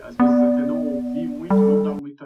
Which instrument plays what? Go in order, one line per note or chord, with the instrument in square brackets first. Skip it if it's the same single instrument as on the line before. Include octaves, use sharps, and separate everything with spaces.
[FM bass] B3 [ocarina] D5
[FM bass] G3 [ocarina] A4